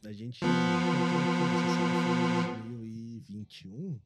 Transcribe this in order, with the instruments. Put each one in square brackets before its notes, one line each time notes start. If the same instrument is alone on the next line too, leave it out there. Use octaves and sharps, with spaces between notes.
[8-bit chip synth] F3 B3